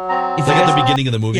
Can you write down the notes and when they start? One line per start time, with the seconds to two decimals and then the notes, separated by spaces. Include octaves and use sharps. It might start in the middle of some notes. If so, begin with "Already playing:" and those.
Already playing: F#3
0.09 C4 A#5
0.48 F#3 A5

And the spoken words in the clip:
If Like you at the beginning of the movie?